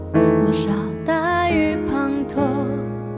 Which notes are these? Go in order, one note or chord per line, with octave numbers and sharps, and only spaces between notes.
D#3 E3 A3